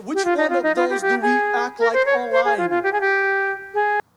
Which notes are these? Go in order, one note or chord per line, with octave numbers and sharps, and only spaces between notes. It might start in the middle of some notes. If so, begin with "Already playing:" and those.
G4
F4
D#4
F4
D#4
F4
G4
G4
G#4
A#4
C5
C#5
C5
G#4
F4
F4
G4
G#4
G4
G#4